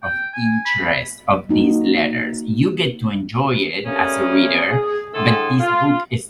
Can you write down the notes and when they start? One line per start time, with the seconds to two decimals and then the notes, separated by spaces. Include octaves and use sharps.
0.04 G5
0.34 G#5
0.66 B5
1.49 A#3 D#4 F#4
3.86 G3 A3 A#3 C#4 G#4 A#4
4.69 G#4
5.13 A2 D3 G#4 A4 G#5 C6
5.60 F4